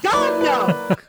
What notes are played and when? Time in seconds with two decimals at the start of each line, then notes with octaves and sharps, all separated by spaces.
0.13 F#3 A#3 E4 B4 D5
0.41 B4